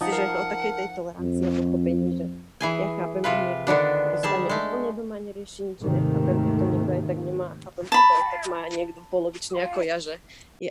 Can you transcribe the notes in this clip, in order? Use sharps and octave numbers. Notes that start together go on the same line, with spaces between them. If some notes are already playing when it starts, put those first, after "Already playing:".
F3 D#4 D#5 F#5
A#4 A5
F2
E3 G#4 G#5
C3 F4 B4
D3 D#3 B3 D4
G3 G#4 A5
G#3 A3
D#2 G#2 C3 D#3 A3
A5 B5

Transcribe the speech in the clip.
si, že je to o takej tej tolerancii a pochopení, že ja chápem, že niekto ostane úplne doma, nerieši nič iné, chápem, keď to niekto aj tak nemá a chápem, keď to aj tak má niekto polovične ako ja, že je